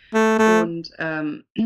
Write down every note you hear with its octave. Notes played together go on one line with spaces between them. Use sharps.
A3
A3